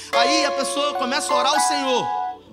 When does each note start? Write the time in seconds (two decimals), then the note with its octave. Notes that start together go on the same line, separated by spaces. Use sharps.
0.13 F4 C#5
0.95 F#5
1.29 D5 A5 C6
1.53 F#5 G#5 B5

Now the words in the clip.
Aí a pessoa começa a orar ao Senhor.